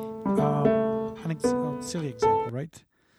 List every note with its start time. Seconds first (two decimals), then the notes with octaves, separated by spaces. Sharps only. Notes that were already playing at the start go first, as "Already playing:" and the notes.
Already playing: A3
0.25 G3
0.37 A3
0.65 A3
1.44 B3
2.22 A4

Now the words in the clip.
Um, an ex- a silly example, right?